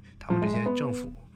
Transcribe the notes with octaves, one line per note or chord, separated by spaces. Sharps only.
F3
G#3
G#3
B3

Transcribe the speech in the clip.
他们这些政府，